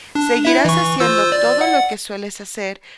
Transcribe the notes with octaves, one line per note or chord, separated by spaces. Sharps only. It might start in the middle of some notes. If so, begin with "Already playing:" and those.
D4
E4 E5
E3 C#6
F4 C5 E6
D5
F#5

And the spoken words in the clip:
seguirás haciendo todo lo que sueles hacer,